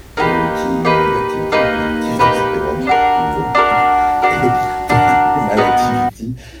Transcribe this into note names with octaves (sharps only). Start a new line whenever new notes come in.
A#3 D#4 G4 B4
A#3 D#4 G4 B4
A#3 D#4 G4 B4
A#3 D#4 G4 B4
D4 F#4 A#4
D4 F#4 A#4
D4 F#4 A#4
D4 F#4 A#4
B3 D#4 F#4 A#4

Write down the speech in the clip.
euh, qui... Activity, parce que activité, ça fait vraiment loser. Et Paranormal Activity,